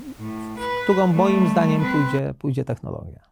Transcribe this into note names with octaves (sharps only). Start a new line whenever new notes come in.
A2
B4
G3 A3
C4 B4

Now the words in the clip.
w, którą moim zdaniem pójdzie, pójdzie technologia.